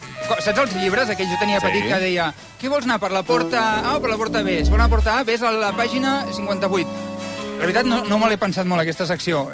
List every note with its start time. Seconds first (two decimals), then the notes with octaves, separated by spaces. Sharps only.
0.16 D#5
0.72 F#4
1.21 G#5 A#5
3.29 E3
3.51 B2
3.69 D#1
4.26 A#1
4.61 C2
5.69 G#2 F#3 C#4
7.38 G#3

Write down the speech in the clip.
Saps els llibres, aquells jo tenia Sí. petit que deia què vols anar per la porta A o per la porta B? Si vols anar a la porta A, ves a la pàgina 58. La veritat, no, no me l'he pensat molt, aquesta secció.